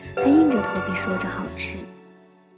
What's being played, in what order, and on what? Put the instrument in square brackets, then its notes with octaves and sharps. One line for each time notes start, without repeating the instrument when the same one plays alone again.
[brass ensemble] G#1 A2 D#3 [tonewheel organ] G4 F5 F#5 [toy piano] B4
[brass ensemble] D5 A5 [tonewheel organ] C#6 F6
[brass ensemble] G2 A#2